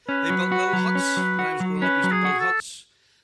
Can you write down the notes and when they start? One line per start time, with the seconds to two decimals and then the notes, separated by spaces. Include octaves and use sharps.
0.08 C#4 B4
0.30 F#3
0.52 F#4
0.73 F#3
0.95 C#4
1.17 F#3
1.39 F#4
1.60 F#3
1.82 C#4 B4
2.04 F#3
2.11 G#4
2.25 F#4
2.40 A4